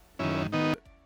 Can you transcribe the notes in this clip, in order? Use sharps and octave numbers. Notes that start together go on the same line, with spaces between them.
F#2 D#3 C#4 E4
D#3 B3 D#4